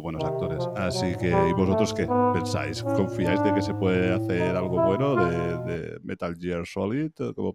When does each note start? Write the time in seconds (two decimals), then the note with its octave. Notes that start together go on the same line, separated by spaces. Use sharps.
0.18 C3 D#3
0.56 B2 F3
0.87 C3
0.94 B2 F#3
1.07 G#2
1.19 A#2
1.32 G3
1.44 B2
1.53 A#2
1.62 A2
1.70 G#2 A3
1.98 A2
2.08 G#2 B3
2.75 A#2
2.85 A2 C#4
2.98 A#2
3.11 A#2
3.23 G#2 D4
3.93 A#2
4.00 A2
4.38 B2 D#4
4.46 C3
4.53 B2
4.60 C3
4.68 B2
4.75 C3 E4
4.82 B2
4.89 C3
4.97 B2
5.14 B2 F4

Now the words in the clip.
buenos actores. Así que, ¿y vosotros qué pensáis? ¿Confiáis de que se puede hacer algo bueno de, de Metal Gear Solid eh, como